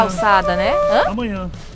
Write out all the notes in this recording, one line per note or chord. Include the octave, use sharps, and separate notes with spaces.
E5
D#5
D5
D5
C#5
D5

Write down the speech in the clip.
calçada, né? Hã? Amanhã.